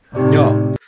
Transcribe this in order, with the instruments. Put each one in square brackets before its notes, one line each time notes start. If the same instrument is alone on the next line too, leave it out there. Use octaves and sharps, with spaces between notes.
[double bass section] A2 C3 [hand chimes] D#4 G4 D5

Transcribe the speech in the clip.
Joo.